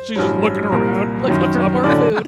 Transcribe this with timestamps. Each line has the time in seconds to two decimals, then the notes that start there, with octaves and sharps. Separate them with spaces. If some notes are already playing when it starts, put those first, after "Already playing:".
Already playing: C5
0.16 A1 G2 F#3
0.72 C2 A#2 G3 A#4
1.28 F#2 D#3 F#3
1.83 A1 D3 F#3 D5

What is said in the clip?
She's just looking around, Looking on for top more of, food.